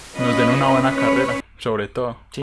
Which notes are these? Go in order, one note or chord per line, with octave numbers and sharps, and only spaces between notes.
C#4 F4 B4 D#5
C#4 B4 C#5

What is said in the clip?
nos den una buena carrera, sobre todo, Sí.